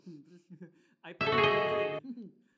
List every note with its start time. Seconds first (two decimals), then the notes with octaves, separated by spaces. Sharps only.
1.21 E5
1.26 A4
1.32 F#4
1.38 G#4
1.43 D#5